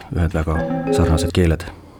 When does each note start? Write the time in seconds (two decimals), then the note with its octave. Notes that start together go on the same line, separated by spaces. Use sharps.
0.55 E3 B3 C#5
0.70 C4
0.87 C4 G#4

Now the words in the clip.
ühed väga sarnased keeled.